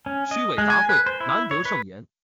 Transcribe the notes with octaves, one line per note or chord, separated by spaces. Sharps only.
C#4
D#5
G#3
G#5
B4
C5
E4
C#5
B4